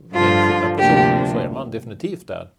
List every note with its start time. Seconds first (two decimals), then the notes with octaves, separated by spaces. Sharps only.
0.13 G2 D3 F3 F4
0.78 D2 C3 F3 A#3 D4 G4